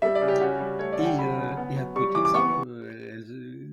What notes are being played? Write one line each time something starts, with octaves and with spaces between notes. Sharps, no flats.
G3 E5
D5
C#3
G4
C#4 F#4
G3
A3 C#5
D5
D3
G5
F#3 B5
C#3
B3
F#3
G3 C#6
E3 D6
D6
B3 C#6